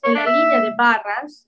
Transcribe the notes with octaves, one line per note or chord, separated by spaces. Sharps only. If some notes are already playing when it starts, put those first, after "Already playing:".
C#5
D4
E5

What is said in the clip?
en la línea de barras